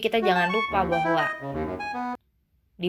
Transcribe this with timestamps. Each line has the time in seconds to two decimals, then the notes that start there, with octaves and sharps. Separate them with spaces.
0.22 F#4
0.35 A5
0.49 C#6
0.69 D#2
0.92 G5
1.04 E4
1.18 D#5
1.41 C#3
1.53 D#2
1.66 F#2
1.79 G#5
1.94 B3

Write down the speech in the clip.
kita jangan lupa bahwa di